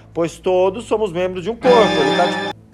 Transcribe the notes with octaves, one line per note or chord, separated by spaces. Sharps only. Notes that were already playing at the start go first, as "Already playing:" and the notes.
F3 G3 D#4 G5 G#5 A6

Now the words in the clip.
Pois todos somos membros de um corpo. Ele está tipo,